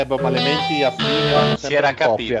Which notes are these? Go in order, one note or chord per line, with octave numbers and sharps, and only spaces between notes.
E3 G#4 C#5
B3
G4
D2 A3
D5 F#5 D6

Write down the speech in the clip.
Eh, boh, ma le menti a fine vanno Si sempre era in coppia.